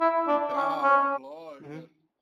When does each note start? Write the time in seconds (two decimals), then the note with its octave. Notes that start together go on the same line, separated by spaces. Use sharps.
0.01 E4
0.28 D4
0.56 C#4
0.83 C#4